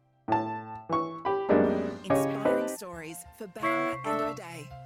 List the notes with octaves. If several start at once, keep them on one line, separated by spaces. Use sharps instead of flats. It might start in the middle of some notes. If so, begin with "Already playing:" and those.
A2 A5
E3 C#6
G4 B5
F#2 G3 G#3 A#3 B3 D4
C#3 G4 C#5 D#5 D6
C4 D#4 G4 B4
E4 C#5 C#6 B6 C7
D4 A4 E5